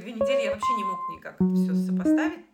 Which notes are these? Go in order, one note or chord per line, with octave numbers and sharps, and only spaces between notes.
C#5
C6
F#3
D#4